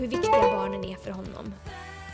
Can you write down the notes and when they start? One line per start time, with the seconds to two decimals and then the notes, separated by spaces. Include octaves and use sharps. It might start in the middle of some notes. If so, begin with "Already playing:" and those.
0.14 F4
0.23 A4
0.33 C#5
0.42 B4